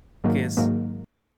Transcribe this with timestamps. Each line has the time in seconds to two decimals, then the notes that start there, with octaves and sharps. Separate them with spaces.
0.24 G#2 D#3 F#3 A#3
0.57 G#2 D#3 F#3 A#3